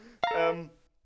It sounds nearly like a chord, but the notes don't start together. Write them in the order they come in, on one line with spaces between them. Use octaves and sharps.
F5 A#5 A4